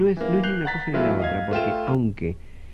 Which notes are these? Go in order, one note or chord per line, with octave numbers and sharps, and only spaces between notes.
E3 A#3
F#6 G6 C7 F7
F#5 A#5 A6 B6
B2 E3 F#3 A3 E4 F4
D#5 F5 G#6
A3 F4 G5 E7